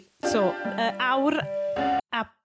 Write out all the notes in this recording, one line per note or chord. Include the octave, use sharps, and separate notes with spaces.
D4 F4 G4
G3
D5
C#2 C#4 F#5 A6